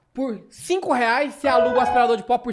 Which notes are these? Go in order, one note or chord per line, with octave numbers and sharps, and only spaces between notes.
E5
B4
B4
G#5
F#5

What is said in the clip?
Por 5 reais, você aluga o aspirador de pó por